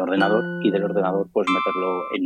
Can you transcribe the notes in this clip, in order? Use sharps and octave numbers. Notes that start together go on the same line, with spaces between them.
F3 F#6
C6 D6 E6